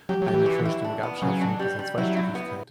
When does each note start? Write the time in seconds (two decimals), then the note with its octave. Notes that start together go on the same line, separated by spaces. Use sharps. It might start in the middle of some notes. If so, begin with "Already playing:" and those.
0.09 F#3 G4
0.22 F#3
0.28 G4
0.34 E3
0.46 F#3
0.65 E4
0.84 D4
1.03 B3
1.22 C#3 F#3
1.41 D4
1.59 G3
1.79 G3
1.98 F#3 E4
2.17 E4
2.35 B3